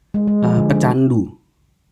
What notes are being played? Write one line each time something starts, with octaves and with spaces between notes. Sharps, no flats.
G#3
G#3
F3
D3
D4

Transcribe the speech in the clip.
uh, pecandu.